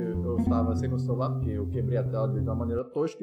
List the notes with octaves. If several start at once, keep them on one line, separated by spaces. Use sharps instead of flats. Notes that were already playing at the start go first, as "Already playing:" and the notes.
Already playing: F3
F2
A#3
F2 B3
C3
C3
F2
C3
C3
F2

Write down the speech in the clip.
eu estava sem meu celular, porque eu quebrei a tela dele de uma maneira tosca